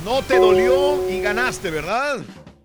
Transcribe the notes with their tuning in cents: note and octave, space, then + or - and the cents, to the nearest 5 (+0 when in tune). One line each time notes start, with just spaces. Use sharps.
F#4 +0 C#5 +0 F#5 +0